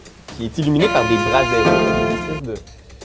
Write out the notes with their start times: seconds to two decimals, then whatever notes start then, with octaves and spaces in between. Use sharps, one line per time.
0.80 F4
1.65 D#2 F3 A3